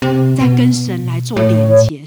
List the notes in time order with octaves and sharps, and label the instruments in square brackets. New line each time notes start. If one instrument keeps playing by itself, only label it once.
[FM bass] C3
B2
[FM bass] A2 [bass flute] C#5